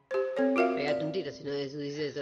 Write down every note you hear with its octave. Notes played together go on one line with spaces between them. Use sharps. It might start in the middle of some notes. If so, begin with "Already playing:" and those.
G4 C5
C4 A4 C#5
F4 F#4 A#4 E5 F5
D5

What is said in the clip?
Pégate un tiro, si no dice eso.